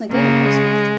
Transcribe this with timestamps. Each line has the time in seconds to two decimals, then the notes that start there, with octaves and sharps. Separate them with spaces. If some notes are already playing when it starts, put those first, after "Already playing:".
0.12 C#3 A#3
0.45 G#3